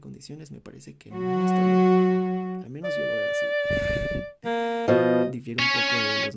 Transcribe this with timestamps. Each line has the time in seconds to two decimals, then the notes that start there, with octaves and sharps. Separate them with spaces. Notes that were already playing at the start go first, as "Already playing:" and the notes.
1.14 F#3 F#4
2.84 D5
4.45 A#3
4.88 B2 F3 D#5
5.59 C#4 C#5